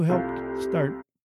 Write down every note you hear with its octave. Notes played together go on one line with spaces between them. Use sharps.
C2 C3 A3 F4 A4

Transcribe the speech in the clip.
helped start